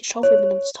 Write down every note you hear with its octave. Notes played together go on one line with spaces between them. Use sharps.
C#5